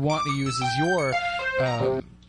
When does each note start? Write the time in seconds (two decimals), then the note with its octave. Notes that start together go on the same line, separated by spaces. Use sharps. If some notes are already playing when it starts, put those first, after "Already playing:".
0.10 D6
0.29 C#7
0.46 E6
0.62 G5
0.84 G6
0.98 C#7
1.12 F5
1.39 C5
1.66 A#5
1.80 C3